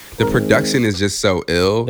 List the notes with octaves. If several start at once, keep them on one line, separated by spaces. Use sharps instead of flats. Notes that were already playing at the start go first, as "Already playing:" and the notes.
D#3 G#3 C4 A#4